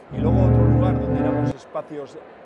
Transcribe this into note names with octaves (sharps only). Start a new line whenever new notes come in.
D2 A#2 D3 G#3 C4
B2 D3 C4